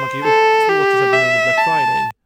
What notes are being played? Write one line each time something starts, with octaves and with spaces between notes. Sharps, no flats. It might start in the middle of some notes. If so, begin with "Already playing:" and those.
Already playing: C5
A4
G4
E5
A5